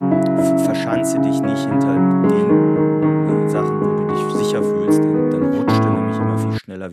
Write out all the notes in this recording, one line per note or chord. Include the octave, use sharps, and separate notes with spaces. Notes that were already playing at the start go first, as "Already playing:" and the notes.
Already playing: C#3 F#3
E4
E4
E4
E4
C#3
C#4
C#3
F#3
G#3
D#3
D#3
D#3
G#3
F#4
G#3
F#4
G#3
G#3
D#3
B3
C#4
A2
A2
A2